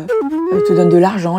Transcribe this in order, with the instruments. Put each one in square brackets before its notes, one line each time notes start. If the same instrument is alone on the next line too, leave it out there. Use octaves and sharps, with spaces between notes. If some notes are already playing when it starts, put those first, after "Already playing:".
[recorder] B4
A4
C#4
D#4
E4
F#4
G#4